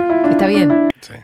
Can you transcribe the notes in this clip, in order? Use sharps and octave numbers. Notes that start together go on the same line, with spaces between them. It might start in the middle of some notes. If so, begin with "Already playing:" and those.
Already playing: F4
E4
D4
D4
D4
E4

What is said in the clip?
Está bien. Sí.